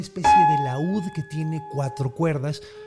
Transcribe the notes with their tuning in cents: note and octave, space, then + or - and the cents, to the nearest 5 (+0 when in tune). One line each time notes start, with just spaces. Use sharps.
G#5 +25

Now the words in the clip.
especie de laúd que tiene cuatro cuerdas